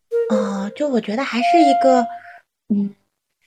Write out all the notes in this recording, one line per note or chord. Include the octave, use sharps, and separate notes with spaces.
A#4
C5
F5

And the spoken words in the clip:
啊，就我觉得还是一个，嗯。